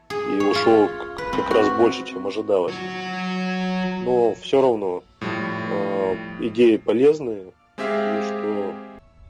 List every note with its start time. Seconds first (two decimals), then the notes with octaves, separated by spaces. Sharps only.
0.10 G#4
0.40 C#5
0.55 F4
1.18 B4
1.33 C4
1.51 F#4
2.69 F#3 F#4
5.21 A2 F3 G3
7.78 G#3 C4 G4 G#4 E5 F5